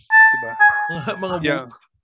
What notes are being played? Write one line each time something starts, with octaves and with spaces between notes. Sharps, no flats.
A5
G#5